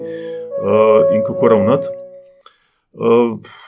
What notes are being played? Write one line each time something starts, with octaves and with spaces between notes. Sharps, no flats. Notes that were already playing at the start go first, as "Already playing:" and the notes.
Already playing: A2 E3 B4
C#5
B2 F#3 C#5